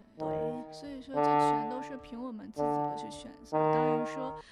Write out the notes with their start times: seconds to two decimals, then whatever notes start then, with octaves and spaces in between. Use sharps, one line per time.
0.19 D#3
1.15 D3
2.57 D3
3.53 D#3